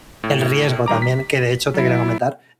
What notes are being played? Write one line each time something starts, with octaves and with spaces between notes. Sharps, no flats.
A2
D#3 G3 A#5 D6
B6
F#3 E4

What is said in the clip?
el riesgo también, que de hecho te quería comentar.